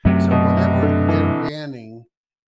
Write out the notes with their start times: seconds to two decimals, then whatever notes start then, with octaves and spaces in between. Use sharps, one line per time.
0.05 F#2 C3 F#3 A3
0.31 B2
0.57 C3
0.83 D3
1.09 E3